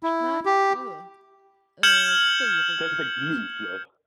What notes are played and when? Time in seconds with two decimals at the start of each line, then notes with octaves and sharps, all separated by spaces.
0.03 E4
0.45 G4
1.83 F6 G6 G#6 C#7 E7 F#7